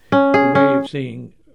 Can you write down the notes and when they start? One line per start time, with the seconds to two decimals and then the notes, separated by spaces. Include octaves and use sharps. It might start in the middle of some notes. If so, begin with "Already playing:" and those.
0.12 C#4
0.34 G#4
0.55 C#4